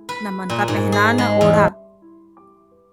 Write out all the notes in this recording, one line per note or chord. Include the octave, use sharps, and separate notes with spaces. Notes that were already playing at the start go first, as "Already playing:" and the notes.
B4
A#2
G#2
G#4
G#3
E2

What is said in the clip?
न मन का पहना, न ओढ़ा।